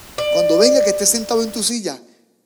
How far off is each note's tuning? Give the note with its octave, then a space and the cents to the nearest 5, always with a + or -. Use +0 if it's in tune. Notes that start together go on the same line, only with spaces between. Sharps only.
D5 +20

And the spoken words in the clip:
Cuando venga que estés sentado en tu silla,